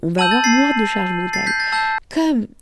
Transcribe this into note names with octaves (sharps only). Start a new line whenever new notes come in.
A5 E6 G6 D#7 F#7
A6
A6 C7
A6 C7
G6 B6
A6
A5 E6 G6